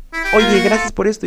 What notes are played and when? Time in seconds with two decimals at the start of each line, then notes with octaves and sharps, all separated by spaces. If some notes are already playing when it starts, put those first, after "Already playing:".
0.13 E4
0.24 G4
0.39 A#3 F4
0.53 F#4
0.73 F4 A4